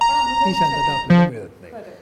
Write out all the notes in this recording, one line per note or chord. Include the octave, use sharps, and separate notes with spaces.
A#5
F3